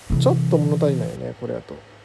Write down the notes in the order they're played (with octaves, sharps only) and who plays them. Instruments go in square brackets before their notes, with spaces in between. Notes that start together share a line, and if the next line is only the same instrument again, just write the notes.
[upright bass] C3 E3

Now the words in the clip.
ちょっと物足りないよねこれやと。